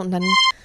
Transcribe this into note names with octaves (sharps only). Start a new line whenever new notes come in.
C6